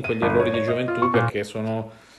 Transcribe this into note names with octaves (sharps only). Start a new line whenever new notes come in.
D#7
G1
C#5
C#5
D#5
F4
C#6
A#2